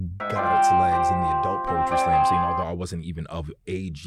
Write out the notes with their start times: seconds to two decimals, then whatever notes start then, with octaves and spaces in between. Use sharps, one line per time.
0.20 G#2 E5
0.35 F4 D5 G5 C6
0.91 G4 C5
1.67 C4
1.91 C5 D5 G5 G#5
2.13 G#4 C6